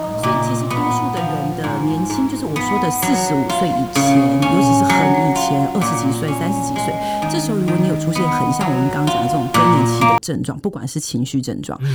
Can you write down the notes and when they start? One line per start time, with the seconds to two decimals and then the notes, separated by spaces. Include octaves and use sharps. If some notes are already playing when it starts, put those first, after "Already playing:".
Already playing: D#4
0.23 A#2
0.70 B3
1.17 F3
1.64 G#2
2.10 G#2
2.56 B3
3.02 F#3
3.49 F4
3.95 C#3
4.42 C#4
4.90 F#3
5.36 F4
5.81 A#2
6.28 C#4
6.76 G#3
7.22 D#3
7.68 D#3
8.15 B3
8.61 F#3
9.07 F4
9.54 A#2
10.01 A#3